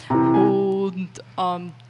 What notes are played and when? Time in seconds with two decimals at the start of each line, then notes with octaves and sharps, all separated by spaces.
0.10 C3 E3 A#5
0.34 G#5